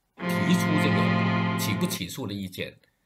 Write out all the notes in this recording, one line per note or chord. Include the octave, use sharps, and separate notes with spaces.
F#2 A2 C3 F3 G#3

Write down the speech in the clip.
提出这个起不起诉的意见，